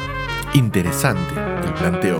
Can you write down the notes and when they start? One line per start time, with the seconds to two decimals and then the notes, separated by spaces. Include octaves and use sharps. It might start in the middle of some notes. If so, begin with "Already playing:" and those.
Already playing: C#3
0.86 C#3
1.36 G#3
1.47 F#3
1.57 F3
1.67 D#3
1.80 F#3
1.93 F#3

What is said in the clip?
interesante el planteo.